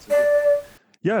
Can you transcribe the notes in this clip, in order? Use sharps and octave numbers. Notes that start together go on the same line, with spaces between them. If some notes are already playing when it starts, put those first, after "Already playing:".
D5